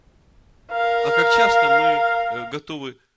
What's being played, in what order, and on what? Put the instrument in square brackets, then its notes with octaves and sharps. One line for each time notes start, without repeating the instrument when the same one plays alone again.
[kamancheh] A#4 F5